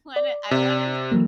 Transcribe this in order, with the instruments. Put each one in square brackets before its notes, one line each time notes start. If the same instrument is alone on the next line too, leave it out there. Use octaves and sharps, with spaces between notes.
[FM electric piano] D5
[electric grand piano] C3
[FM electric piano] E3 F#3 A#3